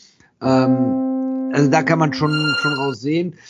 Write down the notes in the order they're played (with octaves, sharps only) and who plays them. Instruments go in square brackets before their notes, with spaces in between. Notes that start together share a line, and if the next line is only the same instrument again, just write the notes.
[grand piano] C4 E5
[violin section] F6